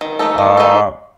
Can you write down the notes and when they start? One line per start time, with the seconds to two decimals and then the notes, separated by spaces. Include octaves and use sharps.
0.01 D#3
0.19 A3 D#4 A4
0.38 D#3
0.57 A3 D#4 A4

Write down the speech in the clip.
A